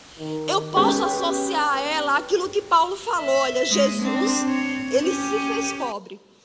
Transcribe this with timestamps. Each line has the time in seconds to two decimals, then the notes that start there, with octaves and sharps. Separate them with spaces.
0.19 D#3
0.76 G#3 B3 C#4 G4
3.18 E5
3.70 G#3
4.02 C4 D4
4.49 C#5
5.03 C#4 G4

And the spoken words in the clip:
eu posso associar a ela aquilo que Paulo falou: olha, Jesus, ele se fez pobre